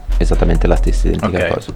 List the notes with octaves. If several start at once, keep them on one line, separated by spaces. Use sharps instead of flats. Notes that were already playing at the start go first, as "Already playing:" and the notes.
E1